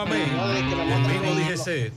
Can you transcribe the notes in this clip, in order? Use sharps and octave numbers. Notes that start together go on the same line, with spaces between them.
F3
D#3
C3
A#2
C3
C#3
D#3